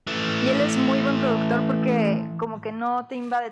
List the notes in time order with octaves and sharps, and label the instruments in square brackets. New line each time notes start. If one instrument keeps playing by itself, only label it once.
[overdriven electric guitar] E3 A3